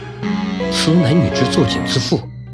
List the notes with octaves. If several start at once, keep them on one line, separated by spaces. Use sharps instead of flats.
F#2 G#3
E4 B4
C#5
C#4 F4 G#4
B2 A#6